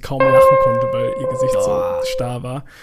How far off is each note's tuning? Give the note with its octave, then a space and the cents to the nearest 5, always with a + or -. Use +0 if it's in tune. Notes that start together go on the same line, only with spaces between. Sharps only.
C5 +30
C5 -15